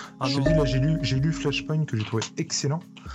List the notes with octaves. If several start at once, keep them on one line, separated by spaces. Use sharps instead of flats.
C#4
F#1 C#4 D#5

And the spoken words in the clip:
Ah je non. te dis là, j'ai lu, j'ai lu Flashpoint que j'ai trouvé excellent.